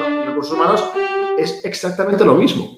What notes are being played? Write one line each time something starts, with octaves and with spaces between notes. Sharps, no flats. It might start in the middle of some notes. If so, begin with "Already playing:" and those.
Already playing: D4
F#4
G4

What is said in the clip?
¿no? Y recursos humanos es exactamente lo mismo.